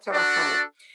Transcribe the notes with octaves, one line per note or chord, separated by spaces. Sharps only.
D4 F#4 A4 D5 F#5